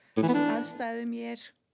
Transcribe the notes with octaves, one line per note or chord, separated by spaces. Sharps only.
A2
E3
B3
D4